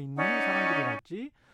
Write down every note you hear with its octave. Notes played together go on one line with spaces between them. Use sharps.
C#4 D#4 D5 F#5